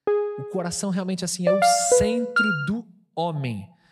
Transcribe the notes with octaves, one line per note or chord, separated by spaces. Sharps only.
G#4
D5
F5
B4
F6